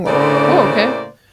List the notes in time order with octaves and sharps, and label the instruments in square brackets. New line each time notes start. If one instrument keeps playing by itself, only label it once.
[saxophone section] A2 C#3 A3 A#3 C5 D5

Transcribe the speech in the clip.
Ähm, oh, okay.